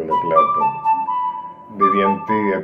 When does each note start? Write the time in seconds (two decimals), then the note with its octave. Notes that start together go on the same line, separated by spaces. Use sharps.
0.11 B5
0.35 D6
0.60 A5
0.84 A5
1.07 B5
1.80 D6
2.04 A5
2.28 B5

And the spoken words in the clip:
de la Plata mediante